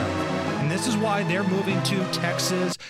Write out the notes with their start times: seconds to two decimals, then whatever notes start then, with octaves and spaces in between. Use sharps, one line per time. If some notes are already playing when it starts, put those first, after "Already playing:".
Already playing: F#2 D#3 F#3 C4 D#4 C#5 E5
0.17 E5
0.47 A2 E3 G#3 G#5
0.78 A5
1.39 A5
1.70 C3 E3 C4 E5
2.00 D#5
2.31 C#5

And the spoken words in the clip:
of. And this is why they're moving to Texas,